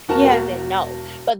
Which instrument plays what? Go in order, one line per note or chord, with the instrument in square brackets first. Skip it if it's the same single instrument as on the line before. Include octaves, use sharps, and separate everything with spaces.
[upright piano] E1 F#4 A#4 A5